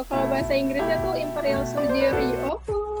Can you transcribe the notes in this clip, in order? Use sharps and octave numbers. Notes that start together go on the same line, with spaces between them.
B2 A3 E4
B2 A3 E4 G4
B2 A3
D5
C5
B4
B2 A3 F#4 A4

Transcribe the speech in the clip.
Kalau bahasa Inggrisnya tuh Imperial Surgery. Oh,